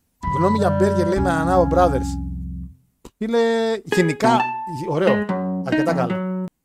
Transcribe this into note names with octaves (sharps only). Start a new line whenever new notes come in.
F#2 D3 B5
G3
C2 F2 C#4
G#4
B2
A5
G#3
F#2
D#4
F2
F#3